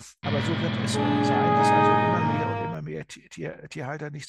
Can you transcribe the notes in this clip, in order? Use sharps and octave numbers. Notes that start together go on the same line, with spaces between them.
G#2 B2
D4 G#4
D#4
A#3